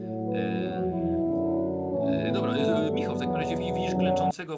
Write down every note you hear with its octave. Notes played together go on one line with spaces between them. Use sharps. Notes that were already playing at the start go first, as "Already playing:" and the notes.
Already playing: A2 F#3
B4
E2 B2 F#3 F#4
E4
F#2 D3 F#3
A2 E3 C#4
B3
G2 D3 F#3 A3
B3
E2 B2 F#3
F#2 D3 F#3